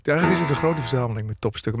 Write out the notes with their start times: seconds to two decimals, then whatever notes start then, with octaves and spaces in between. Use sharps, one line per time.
0.21 E2 E3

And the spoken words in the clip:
Eigenlijk is het een grote verzameling met topstukken.